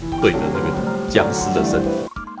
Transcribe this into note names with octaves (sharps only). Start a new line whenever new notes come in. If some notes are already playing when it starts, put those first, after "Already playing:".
Already playing: E3
G5
D2 C3 F#3 A4
B4
A2 G3 C5
D2 D3 F#3 A3 D5
F#5
G2 E3 A3 E5
D5
C5
B4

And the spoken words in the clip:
对着那个。僵尸的身体，